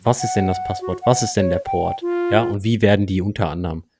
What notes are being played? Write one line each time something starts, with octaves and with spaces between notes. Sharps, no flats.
F#5
F#4
F#5
C#5
G5
F4